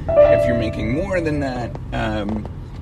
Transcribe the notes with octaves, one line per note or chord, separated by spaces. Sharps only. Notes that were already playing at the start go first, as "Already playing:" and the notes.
E5
D5
E5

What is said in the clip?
If you're making more than that, um,